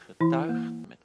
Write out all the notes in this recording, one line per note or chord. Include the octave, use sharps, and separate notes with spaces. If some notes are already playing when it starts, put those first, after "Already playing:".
E3 E4
A#3